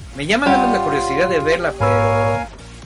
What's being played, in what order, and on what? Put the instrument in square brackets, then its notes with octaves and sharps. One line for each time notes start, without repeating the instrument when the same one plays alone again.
[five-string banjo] G3 C#4 G4 [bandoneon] F4 [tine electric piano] D5 F#5
[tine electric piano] G#2 B5 E6 [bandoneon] A#4 F5 G#5 [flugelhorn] C#5